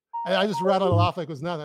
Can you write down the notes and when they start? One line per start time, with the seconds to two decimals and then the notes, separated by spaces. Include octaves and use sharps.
0.13 A#5
0.30 E5
0.53 A#5
0.65 C#5
0.79 G4
0.92 G#2